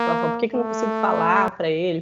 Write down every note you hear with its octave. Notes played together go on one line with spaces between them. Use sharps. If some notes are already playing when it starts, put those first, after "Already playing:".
Already playing: A#3
A3